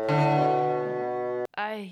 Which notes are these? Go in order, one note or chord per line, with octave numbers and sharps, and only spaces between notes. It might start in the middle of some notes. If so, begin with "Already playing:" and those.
Already playing: A2
D3
B2